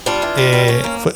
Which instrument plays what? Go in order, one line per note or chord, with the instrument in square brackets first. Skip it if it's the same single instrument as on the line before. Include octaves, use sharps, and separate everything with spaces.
[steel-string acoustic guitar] G3 D4 F4
E3
G3
G3
C#4
A#3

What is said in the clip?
Eh, fue